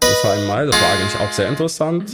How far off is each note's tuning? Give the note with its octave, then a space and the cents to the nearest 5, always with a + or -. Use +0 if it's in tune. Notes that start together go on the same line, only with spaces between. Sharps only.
B4 -10 D#5 +0 B5 +0
G#3 +25 F4 +25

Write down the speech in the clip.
Das war im Mai, das war eigentlich auch sehr interessant.